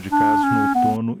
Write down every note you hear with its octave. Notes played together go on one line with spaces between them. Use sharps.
D4
C#4
B3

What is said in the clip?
de casos no outono